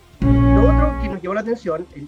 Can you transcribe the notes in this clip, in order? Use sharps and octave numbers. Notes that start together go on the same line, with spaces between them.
A#1 C#4